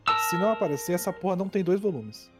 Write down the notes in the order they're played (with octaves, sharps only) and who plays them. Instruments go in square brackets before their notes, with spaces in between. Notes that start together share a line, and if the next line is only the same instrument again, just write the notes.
[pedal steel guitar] A#4 A5 E6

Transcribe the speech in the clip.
se não aparecer, essa porra não tem dois volumes.